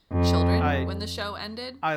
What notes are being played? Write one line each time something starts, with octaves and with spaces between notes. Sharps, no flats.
F2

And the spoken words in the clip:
children I- when the show ended. I